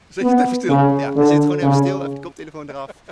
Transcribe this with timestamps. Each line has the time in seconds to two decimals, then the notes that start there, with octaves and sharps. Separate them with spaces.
0.22 B3
0.69 C#3
1.16 D3
1.62 C#3